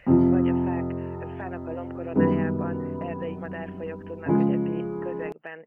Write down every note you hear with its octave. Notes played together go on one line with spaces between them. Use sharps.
F2 C3 F3
F#2 D#3 G3 B3
C#3 F3 G#3